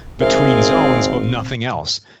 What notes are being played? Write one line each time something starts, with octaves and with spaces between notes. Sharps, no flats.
G#1 C4 G#4 A#4 C5 E5 F5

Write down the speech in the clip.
between zones, but nothing else